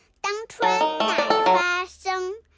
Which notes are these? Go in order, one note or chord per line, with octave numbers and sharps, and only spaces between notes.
F#3
D#4
A3
D5
A4
F#3